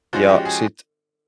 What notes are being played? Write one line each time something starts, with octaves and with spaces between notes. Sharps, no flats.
F3 G#3 C#4 F#4
G4
G#4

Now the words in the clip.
Ja sitten